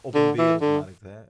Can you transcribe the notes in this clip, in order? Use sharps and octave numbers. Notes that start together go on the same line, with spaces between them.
D3
E3
D3